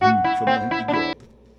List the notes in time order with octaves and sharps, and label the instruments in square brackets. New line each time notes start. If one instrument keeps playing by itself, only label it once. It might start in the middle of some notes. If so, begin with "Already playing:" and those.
[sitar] F#4 [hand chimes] F#5
[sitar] E4
C4
E4
D4
E4